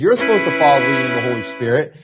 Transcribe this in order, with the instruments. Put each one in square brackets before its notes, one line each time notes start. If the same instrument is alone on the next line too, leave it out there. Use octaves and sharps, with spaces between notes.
[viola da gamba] C#4 E4 B4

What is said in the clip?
You're supposed to follow the leading of the Holy Spirit.